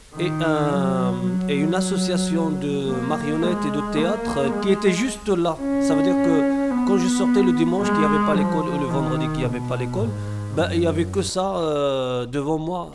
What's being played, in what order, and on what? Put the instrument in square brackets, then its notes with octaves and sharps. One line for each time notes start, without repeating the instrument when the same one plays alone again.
[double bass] D#3
F#3
F#3
A#3
G#3
A#3
G#3
C#4
B3
G#3
F3
D#3
B2
G#2
F#2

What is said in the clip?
et, et une association de marionnettes et de théâtre qui était juste là. Ça veut dire que quand je sortais le dimanche qu'il n'y avait pas l'école ou le vendredi qu'il n'y avait pas l'école, ben, il n'y avait que ça euh, devant moi.